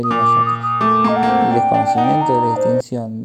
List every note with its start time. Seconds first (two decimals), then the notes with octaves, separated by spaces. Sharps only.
0.04 D#6
0.11 A#2 D6
0.46 D#6
0.62 D#6
0.81 A3 D6
1.04 A#3 D#5
1.16 F#5
1.23 A#3
1.28 C4
1.51 D4 G5
1.74 D4
1.86 G5
1.95 D#4 F#5
2.04 G5
2.21 A#5
2.56 C5